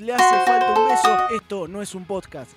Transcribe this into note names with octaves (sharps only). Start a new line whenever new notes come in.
F#4 C6
C5
F#4
C5
A4
F#4
F#4 D#6
D#5